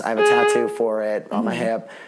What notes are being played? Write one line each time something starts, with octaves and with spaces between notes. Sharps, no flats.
G#4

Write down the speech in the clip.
I have a tattoo for it on my hip,